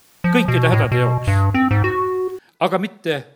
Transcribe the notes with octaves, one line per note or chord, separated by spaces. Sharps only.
F3
B2
A2
B2
G2
C4
G#2
F#4